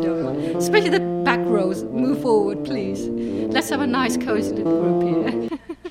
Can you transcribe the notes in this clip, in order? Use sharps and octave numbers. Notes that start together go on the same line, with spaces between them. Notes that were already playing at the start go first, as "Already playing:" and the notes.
Already playing: E3
C3
D3
E3
F3
F3
E3
A2
C3
D3
E3
D3
C3
G2
A#2
G2
A2
A2
A2
G2
F2
E2
A2
G2
A2
E3
F3
E3
A2
A#2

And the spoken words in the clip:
don't mind. Especially the back rows, move forward, please. Let's have a nice, cozy little group here.